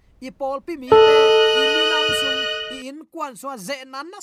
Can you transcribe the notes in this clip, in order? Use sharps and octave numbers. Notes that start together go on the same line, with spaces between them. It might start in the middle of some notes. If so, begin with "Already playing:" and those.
A4 D#5 F#6